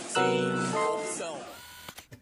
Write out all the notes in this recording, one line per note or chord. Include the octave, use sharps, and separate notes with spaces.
C3 F#3 B3 A#4 E6 F#6
A4 D#5 C6